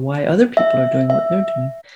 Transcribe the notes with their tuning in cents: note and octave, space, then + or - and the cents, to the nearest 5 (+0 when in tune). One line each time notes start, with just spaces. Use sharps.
E5 -5
E5 +5